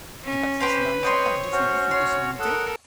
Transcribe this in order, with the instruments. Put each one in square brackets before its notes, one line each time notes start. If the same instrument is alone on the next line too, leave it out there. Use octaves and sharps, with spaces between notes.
[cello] C#4
[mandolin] G4 C5 F5 [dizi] B4
[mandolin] C4 G5 C6 [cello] C#5 [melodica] D#5
[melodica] C#4 F#4 [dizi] C5
[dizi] C#5 [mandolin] C6
[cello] A4 A#4 [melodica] F#5 [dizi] D#6